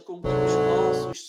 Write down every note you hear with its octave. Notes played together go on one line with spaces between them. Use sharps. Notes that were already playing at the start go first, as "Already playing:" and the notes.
D2 G#2 C3 F#3